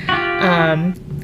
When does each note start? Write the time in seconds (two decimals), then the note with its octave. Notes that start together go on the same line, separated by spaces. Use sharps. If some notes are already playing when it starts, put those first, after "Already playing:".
0.09 F#4
0.12 F4 G4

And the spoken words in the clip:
Um,